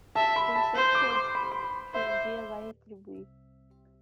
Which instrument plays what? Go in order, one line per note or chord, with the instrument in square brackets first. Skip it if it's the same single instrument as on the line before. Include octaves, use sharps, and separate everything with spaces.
[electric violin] E5 [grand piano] A5
[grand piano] B5
A5
[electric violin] C5
[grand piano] D6
D6
C6
B5
C6
B5
[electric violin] C5 [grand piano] E5